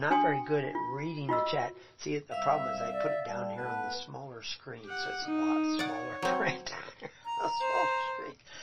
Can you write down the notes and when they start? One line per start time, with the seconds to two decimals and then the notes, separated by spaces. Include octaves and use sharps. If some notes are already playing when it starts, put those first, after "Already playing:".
0.10 D4 F#4 G5 G#5 C6 D#6
0.75 F4
1.29 F4 F#4 D#5 E6
2.31 C2 E5 F5 E6
2.91 D5
3.27 G3 A5
3.57 A2 B3 B4
4.85 G4 F#5
5.24 D#4
5.79 C#5 D5 F#5
6.22 F#3 C4
7.25 A#5
7.60 C5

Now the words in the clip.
not very good at reading the chat. See, the problem is I put it down here on the smaller screen, so it's a lot smaller print a smaller screen.